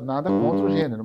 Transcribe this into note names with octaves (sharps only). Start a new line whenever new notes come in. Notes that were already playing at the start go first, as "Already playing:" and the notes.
G2
A#2
G2